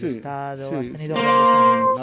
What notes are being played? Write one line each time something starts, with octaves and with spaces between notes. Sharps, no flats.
A#3 C5